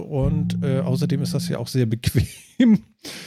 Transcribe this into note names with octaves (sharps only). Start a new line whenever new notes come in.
A2 F3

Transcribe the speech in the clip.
Und äh, außerdem ist das ja auch sehr bequem,